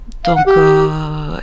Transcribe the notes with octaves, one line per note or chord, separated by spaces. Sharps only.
F5
F#5
G4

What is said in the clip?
Donc, euh,